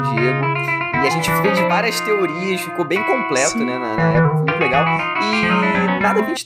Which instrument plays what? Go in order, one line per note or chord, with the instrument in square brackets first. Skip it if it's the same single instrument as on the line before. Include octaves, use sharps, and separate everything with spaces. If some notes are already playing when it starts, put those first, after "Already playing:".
Already playing: [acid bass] C#3
[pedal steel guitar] D#4 F4
E4
F4
E4
F4
[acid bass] D3 [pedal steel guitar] E4
[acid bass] E3 [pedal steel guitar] F4
[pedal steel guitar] D4 E4
[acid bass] E3
[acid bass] F3 [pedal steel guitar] C#4 D#4
[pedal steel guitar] D4 E4
D#4 F4
D#4 F4
[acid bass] E3
F3
[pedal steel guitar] E4 F#4
[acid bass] E3
E3
D3
D#3
[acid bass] E3 [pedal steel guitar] F4 G4
[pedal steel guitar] F#4 G#4
[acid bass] E3 [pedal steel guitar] F#4 G#4
[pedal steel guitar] E4 F#4
D#4 F4
E4 F#4
F4 G4
[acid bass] F3
[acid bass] F#3 [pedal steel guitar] D#4 F4
[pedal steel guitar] D4 E4
[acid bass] F#3 [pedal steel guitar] C4 D4
[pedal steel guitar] B3 C#4
[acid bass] G3 [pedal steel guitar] C4
[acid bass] A3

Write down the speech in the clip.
Diego. E a gente fez várias teorias, ficou bem completo, Sim. né? Na, na época, foi muito legal. E nada que a gente